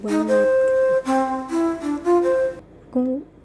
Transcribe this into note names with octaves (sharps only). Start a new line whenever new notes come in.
D#4
C5
C4
E4
D4
F4
C5